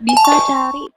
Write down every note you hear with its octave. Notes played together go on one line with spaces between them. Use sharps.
G#5
A5
C#6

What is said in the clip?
bisa cari